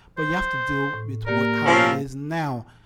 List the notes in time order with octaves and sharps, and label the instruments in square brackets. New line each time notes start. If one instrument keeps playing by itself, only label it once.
[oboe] C5
[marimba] A2
[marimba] A#3 G4 D5 [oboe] A#4
[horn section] F3 C4 C#4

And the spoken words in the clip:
But you have to deal with what, how it is now.